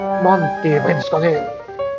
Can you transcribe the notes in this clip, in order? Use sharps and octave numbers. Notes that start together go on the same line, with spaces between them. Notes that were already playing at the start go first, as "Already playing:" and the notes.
Already playing: G3
G#5
G5
G#5
G3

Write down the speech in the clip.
なんて言えばいいんですかね。